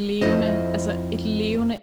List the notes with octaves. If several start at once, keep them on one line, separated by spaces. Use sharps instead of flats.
F2 E4 C5 D#5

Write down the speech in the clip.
levende, altså et levende